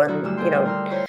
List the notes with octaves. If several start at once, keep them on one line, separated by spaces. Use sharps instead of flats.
D3 D#3 F#3 D#4 E4 F#4
D2 G2 E6
G#4 A4 G5 C6
D3 G3 E4 F4
A#4 C6 E6
E4 F4 A#4 C5 C#5